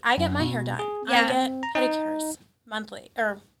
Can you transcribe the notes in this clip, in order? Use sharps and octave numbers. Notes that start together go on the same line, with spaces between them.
F#2
B2
G#4
C4
A#5
D#4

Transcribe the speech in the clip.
I get my hair done. Yeah. I get pedicures monthly or